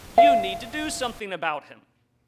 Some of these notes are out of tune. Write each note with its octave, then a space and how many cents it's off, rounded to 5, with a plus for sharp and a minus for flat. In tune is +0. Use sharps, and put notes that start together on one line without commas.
F5 -35